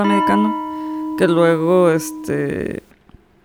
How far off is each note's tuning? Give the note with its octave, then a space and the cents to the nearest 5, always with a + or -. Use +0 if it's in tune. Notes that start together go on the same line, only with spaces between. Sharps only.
D#4 +0 B5 +0